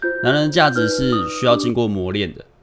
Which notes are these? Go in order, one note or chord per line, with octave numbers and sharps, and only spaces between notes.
F4 C5 G6
G6
D#4 B4 D5 F6
D#6
D4 G4 D5 D6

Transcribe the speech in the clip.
男人的价值是需要经过磨练的，